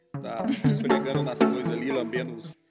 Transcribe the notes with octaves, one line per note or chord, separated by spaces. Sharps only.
C#3
F#3 A3
D3
A3 C#4 F#4 A4
D3
A3 C#4 F#4 A4
E3
A3 E4
E3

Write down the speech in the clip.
tá se esfregando nas coisas ali, lambendo os,